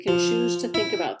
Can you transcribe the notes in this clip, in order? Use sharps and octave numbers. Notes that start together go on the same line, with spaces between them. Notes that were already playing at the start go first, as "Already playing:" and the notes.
F3
E4